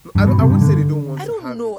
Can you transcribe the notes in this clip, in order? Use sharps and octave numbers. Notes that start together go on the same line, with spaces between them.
G2
B2
C3
G2
D3